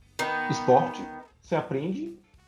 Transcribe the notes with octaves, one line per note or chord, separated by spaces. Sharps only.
D#3 B3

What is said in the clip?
esporte, se aprende